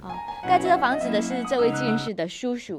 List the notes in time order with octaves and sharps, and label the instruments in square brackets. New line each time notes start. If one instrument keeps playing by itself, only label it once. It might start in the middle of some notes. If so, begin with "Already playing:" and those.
[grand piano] G#5
A#5
G#5
[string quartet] B2 F#3 C#4 E4 [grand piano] F#5
[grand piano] E5
F#5
D#5
[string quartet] F#3 A#3 C#4 E4 [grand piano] E5
[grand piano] F#5
D#6
[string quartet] C#3 G#3 B3 D#4 [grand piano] E6
[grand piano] F#6
E6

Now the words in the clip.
哦，盖这个房子的是这位进士的叔叔。